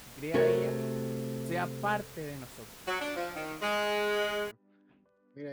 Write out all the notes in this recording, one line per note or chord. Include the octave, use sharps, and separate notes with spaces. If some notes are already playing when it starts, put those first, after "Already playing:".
C3 A3 F#4 A#4 C#5
F#3
D4
F3
D#3
G#3